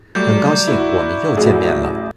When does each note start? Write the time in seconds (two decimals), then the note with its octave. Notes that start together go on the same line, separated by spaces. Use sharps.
0.15 F#3 G3 A3 D5 A#5 D6 G6
0.67 E4 F#4
1.37 A1 F#3 G#4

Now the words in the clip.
很高兴我们又见面了。